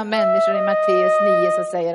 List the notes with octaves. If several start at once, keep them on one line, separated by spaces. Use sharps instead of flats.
E5
D#5